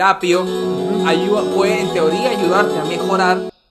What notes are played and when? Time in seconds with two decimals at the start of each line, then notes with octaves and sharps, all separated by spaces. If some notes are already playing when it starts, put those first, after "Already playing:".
0.21 B4
0.33 F#3 C#5
0.47 B3 A4
0.55 B4
0.62 F#2
0.78 C#3
0.93 F#3
0.99 G#4
1.07 B3
1.21 B3
1.37 F#2 D4
1.51 F#2 E4
1.66 E3 E4
1.81 B3 G#4
1.89 F#4
1.97 F#2
2.11 G#3 G#4
2.22 B3 B4
2.33 C#5
2.39 F#2 A4 B4
2.55 D3 A4
2.70 G#3 A4
2.85 B3 G#4
2.99 F#3 E4
3.14 A3